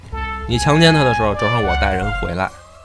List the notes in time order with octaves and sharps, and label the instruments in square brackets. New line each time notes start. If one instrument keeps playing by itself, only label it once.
[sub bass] C2 [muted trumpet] A4
[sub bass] C2 [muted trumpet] G#5
[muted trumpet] D5
[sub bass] C#2 [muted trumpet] F#5
[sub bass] F#1 [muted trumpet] F5